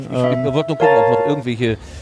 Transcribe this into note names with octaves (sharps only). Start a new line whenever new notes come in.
E5
A#4 C#5 F5 A5 A#5 A6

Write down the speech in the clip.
ich, ich, ähm, ich wollte nur gucken, ob noch irgendwelche